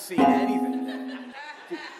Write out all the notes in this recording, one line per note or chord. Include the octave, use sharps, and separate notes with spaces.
B3 C4 G#4 F5